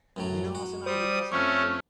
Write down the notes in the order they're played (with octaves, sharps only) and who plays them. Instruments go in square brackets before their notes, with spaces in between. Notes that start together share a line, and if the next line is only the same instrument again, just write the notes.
[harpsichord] F#2 A2 F#3
F#4
[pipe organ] G3 D#6 [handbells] C5
[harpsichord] F2 [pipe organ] A3 C#4 [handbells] C#6 F6